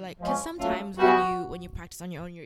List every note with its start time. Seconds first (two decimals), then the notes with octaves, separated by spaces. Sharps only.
0.20 F3 G#3 C#4
0.59 F#3 A3 C#4 F4 A4
0.98 G3 B3 E4 F#4 G#4